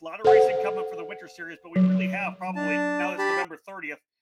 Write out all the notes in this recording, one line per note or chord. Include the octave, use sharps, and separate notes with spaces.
A4 C5 F#5
F#3
D4 A5
G4 A5 B5